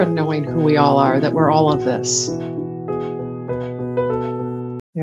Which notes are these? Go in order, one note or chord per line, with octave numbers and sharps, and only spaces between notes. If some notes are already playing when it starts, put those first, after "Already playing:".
Already playing: A2 E3 G#4
E3
B2
B2
E3
A2
B2 F#4
B2
E3
E3
B2 G#4
B2
B2 B4
B2
B4
B2 A4
B2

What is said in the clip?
in knowing who we all are, that we're all of this. You